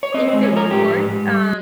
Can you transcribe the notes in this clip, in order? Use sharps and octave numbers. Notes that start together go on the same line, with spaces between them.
C#5
C4 D#5
C5
G#3
C#5
F3
A#4
G#2 G4
G#2
G#2
G3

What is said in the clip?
if it would work. Um